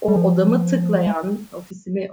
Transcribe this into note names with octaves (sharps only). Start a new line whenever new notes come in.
G3
F3
G#3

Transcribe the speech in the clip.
o odamı tıklayan, ofisimi,